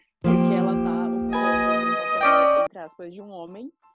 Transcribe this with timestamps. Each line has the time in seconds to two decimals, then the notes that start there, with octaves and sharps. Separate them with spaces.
0.24 F3 A#3 G4
1.33 B4 D#5 G#5
2.21 C#4 D5 G5